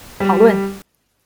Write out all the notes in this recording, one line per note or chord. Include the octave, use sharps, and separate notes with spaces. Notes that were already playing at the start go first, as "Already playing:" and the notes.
G3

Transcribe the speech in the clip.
讨论。